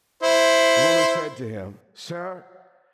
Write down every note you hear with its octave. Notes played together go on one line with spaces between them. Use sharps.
E4 C5